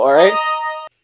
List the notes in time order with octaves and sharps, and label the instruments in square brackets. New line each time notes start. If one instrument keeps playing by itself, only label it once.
[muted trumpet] D#5 [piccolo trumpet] A#5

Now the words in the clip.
All right.